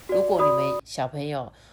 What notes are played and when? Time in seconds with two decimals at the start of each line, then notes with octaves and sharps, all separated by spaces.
0.09 F#4 D5
0.39 F#4 D5 B5 D#6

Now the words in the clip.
如果你们小朋友，